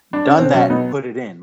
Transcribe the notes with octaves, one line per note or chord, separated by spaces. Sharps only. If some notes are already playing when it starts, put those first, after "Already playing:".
D4
C#4
B2 C4
F#3 C#4
B3 D#4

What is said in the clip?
done that and put it in.